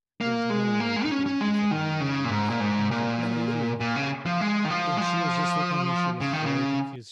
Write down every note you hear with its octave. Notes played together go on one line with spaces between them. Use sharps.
A#3
G#3
A#3
G#3
D#4
C#4
C#4
G#3
D#3
C#3
A#2
G#2
A#2
G#2
A#2
A#2
C#3
F3
G#3
D#3
F3
G#3
F3
C#3
D#3
C#3